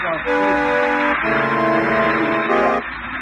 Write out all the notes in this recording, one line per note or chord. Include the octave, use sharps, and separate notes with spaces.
B3 D4 B4 G#5
A#2 C#3 A3 E4 C6
A#3 C4 F4 G4 G#4 D#5